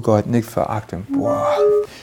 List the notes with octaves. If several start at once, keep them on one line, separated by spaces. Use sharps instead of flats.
C#4
D5
G#4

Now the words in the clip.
Gott nicht verachten. Boah,